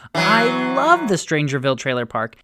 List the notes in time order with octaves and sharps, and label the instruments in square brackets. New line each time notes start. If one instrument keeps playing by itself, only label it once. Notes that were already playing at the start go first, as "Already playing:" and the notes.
[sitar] E3 F#3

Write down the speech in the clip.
I love the Strangerville Trailer Park.